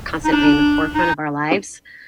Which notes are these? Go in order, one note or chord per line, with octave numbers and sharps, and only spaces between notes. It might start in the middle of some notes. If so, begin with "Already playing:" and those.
D#4
D4
D#4